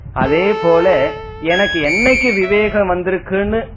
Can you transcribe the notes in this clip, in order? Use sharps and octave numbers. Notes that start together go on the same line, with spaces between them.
A4
G#6
C#7 D7
E5